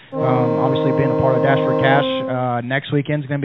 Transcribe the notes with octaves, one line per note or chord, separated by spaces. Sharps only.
D#3 C4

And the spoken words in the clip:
Um, obviously, being a part of Dash for Cash uh, next weekend is going to